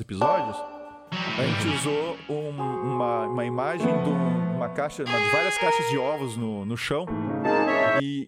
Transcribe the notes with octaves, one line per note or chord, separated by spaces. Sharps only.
D4
F#3 G3
A2
E3 G3
C#3
F#4 G#4 C5
F3 A3 B3
G#4
A#4
G#2 E3 A3
C#3 D#4
G#3 A#3 C4 D#4 G#4 A5
C#5 E5
A2 G6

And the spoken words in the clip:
episódios. A uhum. gente usou um, uma, uma imagem de, de uma caixa, uma, de várias caixas de ovos no, no chão e,